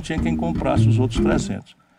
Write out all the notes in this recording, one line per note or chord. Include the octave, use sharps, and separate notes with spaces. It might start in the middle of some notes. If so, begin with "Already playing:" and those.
D#2
D#3 D#4
A2
G#3 F4
G3 G#3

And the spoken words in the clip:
tinha quem comprasse os outros 300.